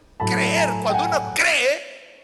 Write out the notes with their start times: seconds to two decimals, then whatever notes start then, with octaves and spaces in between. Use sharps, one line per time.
0.20 A2 F#3 A3 A5 B5
0.56 G#5 A#5
0.89 G5
0.94 F#5 G#5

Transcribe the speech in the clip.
Creer, cuando uno cree,